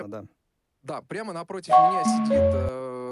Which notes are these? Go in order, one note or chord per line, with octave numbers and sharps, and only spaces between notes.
D#5 F#5 C#6
A3
F2 C#5